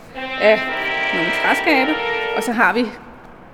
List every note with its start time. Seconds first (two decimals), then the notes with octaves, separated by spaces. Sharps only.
0.16 C4
0.67 D3 C4 D#4 E4 G4 A#4
1.69 G3 A#3 A4 A#4